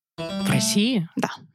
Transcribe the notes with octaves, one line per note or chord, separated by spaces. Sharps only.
E3
G3
G3
A3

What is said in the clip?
В России? Да.